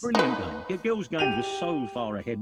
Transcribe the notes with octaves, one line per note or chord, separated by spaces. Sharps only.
D#4 B4
G4 D#7 F7